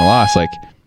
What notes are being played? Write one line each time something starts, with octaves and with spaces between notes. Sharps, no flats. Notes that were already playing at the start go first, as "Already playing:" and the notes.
Already playing: G#5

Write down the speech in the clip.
of loss, like